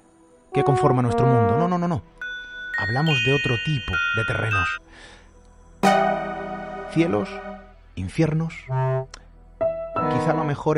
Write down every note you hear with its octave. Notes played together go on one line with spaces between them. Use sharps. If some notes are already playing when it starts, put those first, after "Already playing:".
F#4
A#3
F#6
A#6
D#7 F7 G7
F6 F#6 D#7
D#6 G6 E7
E2 G3 D#5 F#5 G5
C3
E5
D#3 B3 E6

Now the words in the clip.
que conforma nuestro mundo, no, no, no, no, hablamos de otro tipo de terrenos, cielos, infiernos, quizá a lo mejor